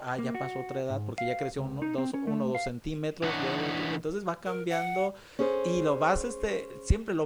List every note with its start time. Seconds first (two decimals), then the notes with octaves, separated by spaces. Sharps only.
0.19 A#3
0.35 F#4
0.90 G#2
1.18 F5
1.58 C#2
1.82 D#4
1.98 C4
2.14 C#4
2.27 A3
2.55 F5
3.23 E3 D4 D#4 B4 C#5 F#5
4.46 A#4
4.70 F#5
5.39 C#4 G#4 C5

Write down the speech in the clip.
ah, ya pasó otra edad porque ya creció uno, dos, uno, dos centímetros, luego, entonces va cambiando y lo vas, este, siempre lo